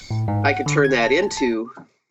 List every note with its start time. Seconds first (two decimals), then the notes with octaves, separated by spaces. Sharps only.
0.11 A2
0.28 G#2
0.46 F#5
0.66 D3
0.85 G#6
1.03 A5
1.37 A5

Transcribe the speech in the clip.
I could turn that into